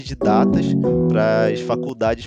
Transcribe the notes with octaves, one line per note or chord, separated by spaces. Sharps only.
G3 B3 E4 G4 C#5
C#3 F#3 A3 C#4
E3 B3 F#4 B4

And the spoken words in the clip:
de datas para as faculdades